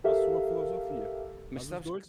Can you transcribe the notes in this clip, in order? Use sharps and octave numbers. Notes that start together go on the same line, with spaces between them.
G4 A4 A#4 E5 F5